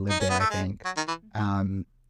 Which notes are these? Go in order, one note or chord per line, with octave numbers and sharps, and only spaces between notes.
D#4
C#4
B3
A3
G#3
F#3
D#3
E3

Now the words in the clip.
lived there, I think. Mm-hmm. Um,